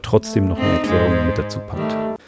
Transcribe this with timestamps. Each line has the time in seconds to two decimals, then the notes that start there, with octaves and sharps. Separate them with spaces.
0.15 A3
0.57 C4 D#4
0.86 G#2 G#3 C5
1.74 D#3 G3 A3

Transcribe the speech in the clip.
trotzdem noch eine Erklärung mit dazu packt.